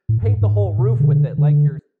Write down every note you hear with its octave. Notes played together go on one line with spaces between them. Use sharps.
A2
G#2
G#2
B2
D3
D3